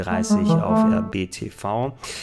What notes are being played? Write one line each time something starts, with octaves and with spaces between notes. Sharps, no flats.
A3
G#3
E3
A3